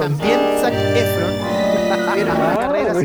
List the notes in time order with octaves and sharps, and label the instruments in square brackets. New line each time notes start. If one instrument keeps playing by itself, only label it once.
[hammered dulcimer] D#3 A#3 C#6 [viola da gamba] G3 D4 G#4
[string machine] G2 A6 [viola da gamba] A#2 G4 D5
[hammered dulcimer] C#3 G3 F4 [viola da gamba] F#3 A3 [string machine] D#5 B6
[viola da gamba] E2 A#4 [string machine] A3 C#4 F#4 [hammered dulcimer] D5 E5 D6